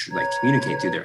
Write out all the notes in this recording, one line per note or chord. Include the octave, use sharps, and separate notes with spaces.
B4 C#5 A#5 G#6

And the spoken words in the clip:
like communicate through their